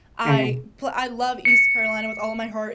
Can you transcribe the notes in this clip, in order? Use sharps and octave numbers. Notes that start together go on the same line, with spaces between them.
C#7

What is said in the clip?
I pl- I love East Carolina with all of my heart.